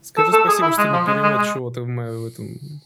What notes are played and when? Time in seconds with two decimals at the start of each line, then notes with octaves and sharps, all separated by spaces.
0.17 A4
0.33 A4
0.48 G#4
0.62 E4
0.78 G#3
0.93 F3
1.07 G#3
1.23 G#3
1.38 G#3